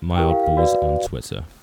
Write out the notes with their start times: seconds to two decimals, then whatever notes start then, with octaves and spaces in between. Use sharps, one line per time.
0.16 E4 G4 A#4 G5
0.30 F5
0.43 F5
0.57 F#4 B4 D5 F5